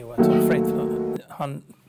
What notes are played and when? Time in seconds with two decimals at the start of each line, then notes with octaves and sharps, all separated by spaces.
0.18 D#2 D#3 F#3 A3 F#4